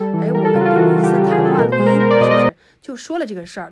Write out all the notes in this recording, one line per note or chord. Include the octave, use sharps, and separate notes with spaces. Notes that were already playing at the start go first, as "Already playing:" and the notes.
Already playing: G3 A4
E3
G3 A#4
A4
C#3 F4
F#4
F4
E3 F#4
G3
G4
G3 G4
G#4
C#3
A4
B2 A#4
C5
G#3
A#4
B3 A#4
D5
B2 D#5
D#5